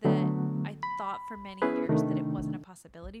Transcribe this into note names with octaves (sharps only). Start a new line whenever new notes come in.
D3 F#3 A3 B3
B5
B3 C#4 E4 G#4 B4
C3 D#3 A3 D4